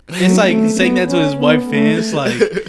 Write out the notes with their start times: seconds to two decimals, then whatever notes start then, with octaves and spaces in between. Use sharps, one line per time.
0.16 F#3
0.46 A3
0.76 B3
1.07 C#4
1.37 B3
1.68 A3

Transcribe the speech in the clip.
It's like saying that to his white fans. Like,